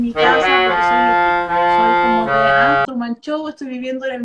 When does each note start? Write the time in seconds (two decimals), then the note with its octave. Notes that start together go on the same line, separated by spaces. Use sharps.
0.16 D#3
0.23 F3
0.30 D#3
0.41 F#3
0.68 F3
1.48 F3
2.26 C#3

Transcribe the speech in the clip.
mi casa porque soy loquita soy como de ah Truman Show estoy viviendo en el